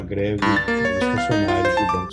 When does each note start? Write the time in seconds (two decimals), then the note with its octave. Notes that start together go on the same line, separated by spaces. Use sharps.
0.42 G2
0.56 A6
0.68 A#3
0.85 C#5
1.01 B3
1.18 F5
1.31 D#4
1.48 F4
1.65 C5
1.77 A5
1.89 D6